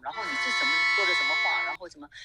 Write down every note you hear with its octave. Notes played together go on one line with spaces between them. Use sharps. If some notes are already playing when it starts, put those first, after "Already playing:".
F4 A4 B5 C#6